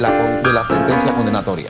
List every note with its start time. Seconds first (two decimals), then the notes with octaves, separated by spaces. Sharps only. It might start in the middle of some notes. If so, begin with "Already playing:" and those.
0.05 D4 F4 G4 A4
0.44 D6 D#6 F6 G6 G#6 D7
0.70 D1 C#3 F3 A3 G#5 E6
0.90 A#3 B3 C#4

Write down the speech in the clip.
la, con- de la sentencia condenatoria.